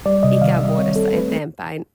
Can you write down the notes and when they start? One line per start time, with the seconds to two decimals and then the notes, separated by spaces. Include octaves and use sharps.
0.06 G3 D5
0.23 C3 D#5
0.41 D#3 F5
0.53 E5
0.59 G3
0.65 D#5
0.78 C4 C#5
0.96 C4 A4
1.13 A3 B4